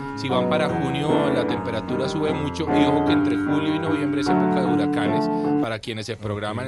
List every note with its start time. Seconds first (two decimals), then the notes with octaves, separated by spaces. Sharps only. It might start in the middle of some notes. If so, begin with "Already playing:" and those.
Already playing: C#3
0.29 F#3 B3 D#4
0.69 E2
1.09 C#3 E3 A3 D4
1.48 F#2
1.88 D#3 G3
2.28 F2
2.67 D3 F3 G#3 C#4
3.07 G2
3.46 D#3 G3
3.86 G2
4.26 D3 F#3 A3
4.65 D3
5.05 F3 A3
5.44 D3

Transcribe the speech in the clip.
Si van para junio, la temperatura sube mucho. Y ojo que entre julio y noviembre es época de huracanes para quienes se programan.